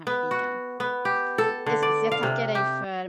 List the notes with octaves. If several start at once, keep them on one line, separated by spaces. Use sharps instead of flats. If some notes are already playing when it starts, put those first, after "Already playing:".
B3
F#4
B3
G4
A4
D3
D5
F5
C3
G4